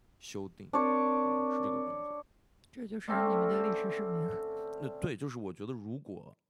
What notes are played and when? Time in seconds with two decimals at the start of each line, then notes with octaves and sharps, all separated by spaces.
0.73 C4 D4 A#4 C#5
3.08 D3 A3 C4 C#4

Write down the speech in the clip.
修订，啊，是这个工作。这就是你们的历史使命。那对，就是我觉得如果。